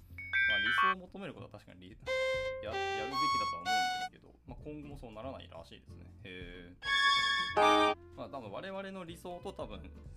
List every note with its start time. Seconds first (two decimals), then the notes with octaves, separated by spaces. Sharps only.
0.18 C#7
0.33 G6 B6 C#7 D7
0.50 G7
0.65 E6 F#6 G6 A6 C#7 F#7
0.78 C#6 D6 A6
2.06 C5
2.72 G4
3.13 C#6
3.66 F#5
6.86 C#6 G#6 A6
7.57 G#3 D#4 G5 D6